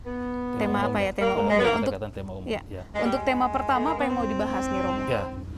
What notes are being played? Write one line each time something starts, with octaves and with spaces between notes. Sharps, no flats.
B3
A#3
A#3
G#3
B3
A#3
G#3
G3
G#3
A3
A#3
B3
C4